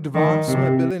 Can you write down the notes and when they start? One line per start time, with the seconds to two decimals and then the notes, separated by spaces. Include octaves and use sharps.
0.15 D#3
0.48 C3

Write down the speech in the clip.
dva jsme byli